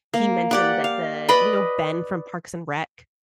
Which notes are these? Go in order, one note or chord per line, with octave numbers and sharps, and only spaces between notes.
A#3
G4 D5 F#5
F5
B4 D5 D#5 B5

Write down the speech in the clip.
He mentioned that the, you know, Ben from Parks and Rec,